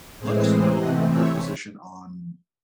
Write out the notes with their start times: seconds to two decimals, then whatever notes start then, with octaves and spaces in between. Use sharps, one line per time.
0.19 A2 E3 G#3 C4 G#4 C5
0.49 C5 D#5
0.78 C3 E3 A3 C4 D#5 F#5
1.08 C#5 E5